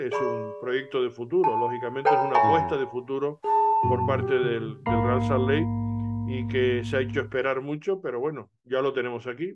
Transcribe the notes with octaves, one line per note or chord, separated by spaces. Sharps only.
G#4 D5 B5 C#6
A5
A4 B4 C#5 G5 A#5 B5
C#5 E5 G#5 A#5 B5 C#6
G#4 A5
F#2 A#2 F#4
G4
C#3
A#1 G#2 A#3 A#5 B5 C7